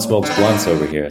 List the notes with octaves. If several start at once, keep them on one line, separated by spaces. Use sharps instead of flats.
D3
B3
D#4
A#3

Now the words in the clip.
smokes blunts over here,